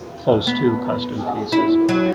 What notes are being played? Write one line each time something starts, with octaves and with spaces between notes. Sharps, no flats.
B3
E4
F#3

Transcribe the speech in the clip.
close to custom pieces,